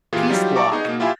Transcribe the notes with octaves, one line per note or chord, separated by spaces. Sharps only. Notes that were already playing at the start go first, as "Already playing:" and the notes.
A#2 E3 A#3 F4 G4 G#4
F#3 G3 D#4 F4 G4
D5 E5 A5 A#5 C#6 D6
B3 D#4 G#4
B2 A#3
E4 F4 G4 E5 G#5 B5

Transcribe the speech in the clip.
peace bloc